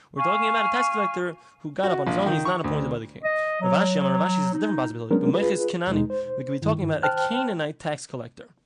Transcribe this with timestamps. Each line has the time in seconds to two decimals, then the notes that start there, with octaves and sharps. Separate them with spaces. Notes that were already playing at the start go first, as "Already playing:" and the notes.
0.16 F5 G#5 C#6
1.83 F#4
2.07 A#1
2.26 D#3
2.45 C#6
2.64 D2
3.23 D#5
3.62 F#3
4.53 D#4
5.11 F#3 G#3 B3 C#4 D4 A#4
5.34 F4 G#4 B4
5.87 D#2 B2 G#3 D#4
6.10 C5
6.62 G2 D#3 E4
7.03 C5 G5 A5 F6 F#6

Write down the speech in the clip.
We're talking about a tax collector who got up on his own, he's not appointed by the king. Ravashi, Amar Ravashi says a different possibility, but Moiches Kenani, we could be talking about a Canaanite tax collector.